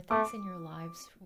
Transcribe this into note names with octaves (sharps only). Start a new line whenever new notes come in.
A3 D6